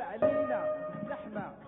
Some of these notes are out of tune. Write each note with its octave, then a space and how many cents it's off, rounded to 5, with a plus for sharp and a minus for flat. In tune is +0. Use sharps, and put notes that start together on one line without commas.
D#5 -25